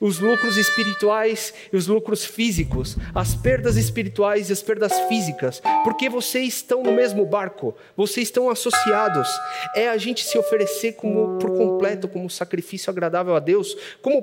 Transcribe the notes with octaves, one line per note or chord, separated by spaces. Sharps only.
D5
C3
G#2
E3
A2
F4
C3
A2
F#4 A#4 C5 F#5
D#4 G5 A5
G4 D#5
F#5 D#6 E6 G#6 C7
D5
F#3